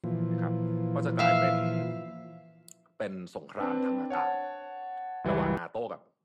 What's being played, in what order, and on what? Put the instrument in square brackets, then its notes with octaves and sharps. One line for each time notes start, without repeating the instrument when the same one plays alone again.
[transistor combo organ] A#2 E3 F3
[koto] E5 F5
[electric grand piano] C4 D4 B4
C#5 F#5 A5
C#2 F#2 E3 G3